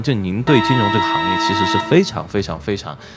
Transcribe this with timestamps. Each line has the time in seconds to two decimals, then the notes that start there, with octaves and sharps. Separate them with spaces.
0.47 E4 A#5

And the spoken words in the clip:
就您对金融这个行业其实是非常非常非常